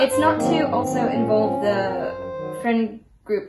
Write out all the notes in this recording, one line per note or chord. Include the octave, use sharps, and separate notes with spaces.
G#2 C5
D#4
D#3 F#3 A#3 C4
C#4
G#2 C4
C4
D#3 F#3 A#3
A#2 C#4
F3 C4
A#2 F4
G#4
F3 C4 A#4
C5
F#2
D#3 F#3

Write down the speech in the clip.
It's not to also involve the friend group.